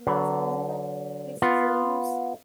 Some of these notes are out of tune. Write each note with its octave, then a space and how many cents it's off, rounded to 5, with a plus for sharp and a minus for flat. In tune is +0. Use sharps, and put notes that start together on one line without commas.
D3 -20 F#3 +15 B4 +0
B3 -5 F4 +0